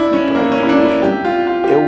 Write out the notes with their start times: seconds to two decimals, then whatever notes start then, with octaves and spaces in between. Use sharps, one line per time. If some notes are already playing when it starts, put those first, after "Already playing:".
Already playing: D4 E4
0.13 C#4
0.35 A#3
0.52 C#4
0.63 E4
0.69 D4
0.85 E4
1.02 G4
1.25 F4
1.47 F4
1.64 G4
1.69 F4